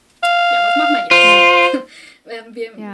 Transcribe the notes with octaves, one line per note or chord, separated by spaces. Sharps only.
F5
F4 C5